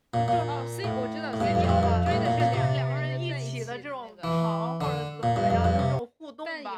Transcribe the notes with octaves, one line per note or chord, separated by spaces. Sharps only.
A#2
A#2
A2
A2
G2
F2
A2
G2
F2
G2
A2
A#2
A#2
C3
E3
D3
A#2
G2
F2
G2
C3